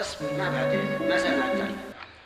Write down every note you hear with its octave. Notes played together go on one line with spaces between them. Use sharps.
D3 C#5
B3
C#5
G3
E4 C#5
C4
G3